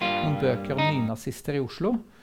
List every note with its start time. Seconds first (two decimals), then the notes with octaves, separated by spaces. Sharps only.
0.01 G2 G3 A#3 F4
0.78 D#4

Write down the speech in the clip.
noen bøker om nynazister i Oslo.